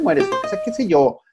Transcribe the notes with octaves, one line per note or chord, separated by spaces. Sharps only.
G4
C5
D#5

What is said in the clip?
mueres. O sea, qué sé yo,